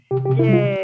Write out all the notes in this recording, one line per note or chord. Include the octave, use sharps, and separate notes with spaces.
C3 G4
G4
C3
E4
G3 F4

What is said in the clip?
Και